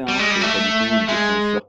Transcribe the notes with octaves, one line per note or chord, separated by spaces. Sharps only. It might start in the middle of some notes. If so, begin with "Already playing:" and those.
G3
G#3
G3
A3
G#3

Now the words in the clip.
Hein, C'était pas du tout une question de fuir